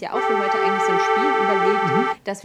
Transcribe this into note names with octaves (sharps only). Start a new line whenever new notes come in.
G4 A4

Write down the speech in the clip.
ja auch für heute eigentlich so ein Spiel überlegt, mhm. dass